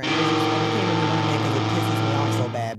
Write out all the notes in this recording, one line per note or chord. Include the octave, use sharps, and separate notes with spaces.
A2 D#3